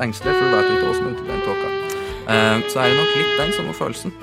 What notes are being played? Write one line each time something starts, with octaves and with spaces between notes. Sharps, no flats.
F#4
G4
G#4
G#4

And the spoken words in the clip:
engstelig, for du vet jo ikke hva som er ute i den tåka. Uh, så er det nok litt den samme følelsen.